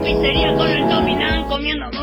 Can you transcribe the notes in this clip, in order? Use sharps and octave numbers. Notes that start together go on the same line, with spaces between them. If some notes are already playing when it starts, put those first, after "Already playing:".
Already playing: F2 C#3 E3 G#3 C#4
D2 C3 E3 G#3 C#4
B1 A#2 F#3 A3 C#4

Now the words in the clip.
pizzería con el Tominan comiéndome